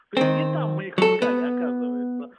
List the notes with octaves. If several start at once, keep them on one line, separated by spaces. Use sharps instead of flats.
D#3 C4
F#3 A4
B3